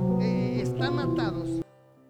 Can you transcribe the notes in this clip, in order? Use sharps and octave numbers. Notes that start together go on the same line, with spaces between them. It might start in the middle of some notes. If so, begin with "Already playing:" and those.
Already playing: C3 F#3
B3
B2
B2
F4
E3
E3